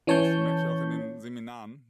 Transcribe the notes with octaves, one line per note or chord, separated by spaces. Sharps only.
E3 C#4 C#5 A5 C#6 G6